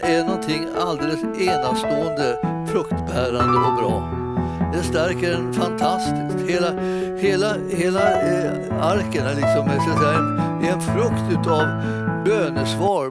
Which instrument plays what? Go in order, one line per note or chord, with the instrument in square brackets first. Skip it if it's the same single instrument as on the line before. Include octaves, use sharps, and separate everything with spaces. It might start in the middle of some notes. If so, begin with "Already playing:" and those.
[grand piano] E4 [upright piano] F#5
[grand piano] A3
E4
A4
E4
A3
[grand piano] A4 [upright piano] F#5
[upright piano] A5
[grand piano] A3
[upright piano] E5
[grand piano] A4
[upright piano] E5
[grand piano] A4 [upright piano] F#5
[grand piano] E3
A4
E2
B2
[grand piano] B2 [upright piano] E6
[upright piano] D6
B5
[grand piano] B2 [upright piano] A5
[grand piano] E2
B2
E2
E2
B2
B2
B2
A3
[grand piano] A3 [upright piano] F#5
[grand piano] D3
F#3
F#3
F#3
F#3
D3
F#3
F#3
[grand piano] F#3 [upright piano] E5
[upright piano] F#5
E5
[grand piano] D3
F#3
A2
A2
A2
[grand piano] A2 [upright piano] E5
[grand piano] E3
[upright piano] B5
[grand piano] A2
[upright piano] D6
[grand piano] D4 [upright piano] E6
[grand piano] E3
E3
A2
A2
E3
[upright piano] E6
[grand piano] A2 [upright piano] F#6
[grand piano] A3
E3
E4
A2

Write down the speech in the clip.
är någonting alldeles enastående, fruktbärande och bra. Den stärker en fantastiskt. Hela, hela, hela eh, arken är, liksom, eh, jag ska säga, en, en frukt av bönesvar